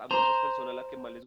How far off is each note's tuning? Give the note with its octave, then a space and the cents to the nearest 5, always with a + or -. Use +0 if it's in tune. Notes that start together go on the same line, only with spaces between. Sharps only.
C5 +0 A#5 +0